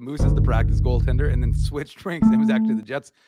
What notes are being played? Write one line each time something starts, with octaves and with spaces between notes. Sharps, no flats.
D1 G1 D2 G#2
A3